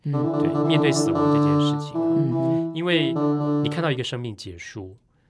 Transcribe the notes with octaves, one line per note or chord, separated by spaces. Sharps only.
D3
E3
D3
E3
D3
E3
D3
E3
D3
E3
D3
E3
E3
E3
D3
D3